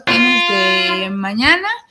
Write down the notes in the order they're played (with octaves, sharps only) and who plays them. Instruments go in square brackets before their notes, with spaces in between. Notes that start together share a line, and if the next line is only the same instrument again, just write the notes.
[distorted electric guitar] F4